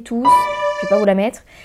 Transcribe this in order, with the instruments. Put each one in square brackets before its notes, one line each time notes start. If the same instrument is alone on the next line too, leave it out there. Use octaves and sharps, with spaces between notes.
[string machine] D5 [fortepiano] B5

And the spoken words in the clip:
tous. Je vais pas vous la mettre,